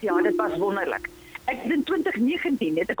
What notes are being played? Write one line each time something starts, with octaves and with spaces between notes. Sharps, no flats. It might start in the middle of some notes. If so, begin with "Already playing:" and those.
D#4 F4 F#4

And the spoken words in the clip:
ja, dit was wonderlik. Ek in 2019 het ek